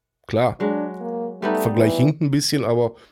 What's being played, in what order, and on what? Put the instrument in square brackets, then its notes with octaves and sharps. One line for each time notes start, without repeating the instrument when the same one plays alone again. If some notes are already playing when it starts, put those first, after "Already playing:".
[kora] F#3 G#3 [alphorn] D4
[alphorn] A#3
[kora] G3 B3 D#4 [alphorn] A3
[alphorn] E3